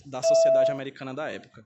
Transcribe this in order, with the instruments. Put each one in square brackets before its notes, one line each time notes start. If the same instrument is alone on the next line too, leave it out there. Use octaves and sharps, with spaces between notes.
[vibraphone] E5